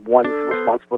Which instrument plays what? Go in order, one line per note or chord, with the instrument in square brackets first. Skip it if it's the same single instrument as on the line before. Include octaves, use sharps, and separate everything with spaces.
[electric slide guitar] D4 [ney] A4
[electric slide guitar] B3 C5